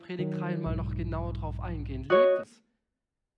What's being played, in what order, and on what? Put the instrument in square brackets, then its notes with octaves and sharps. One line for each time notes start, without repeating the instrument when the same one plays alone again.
[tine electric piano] D#3 F#3
B1 G#2
[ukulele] F#4 C#5 [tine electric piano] D#5 D#6 F#6